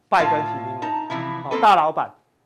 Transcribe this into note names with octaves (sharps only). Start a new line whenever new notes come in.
A2 F4 C#5 F5 A5
D#4 A5 A#5
C3 E3 F3 E4
A#3 C4 A4 B4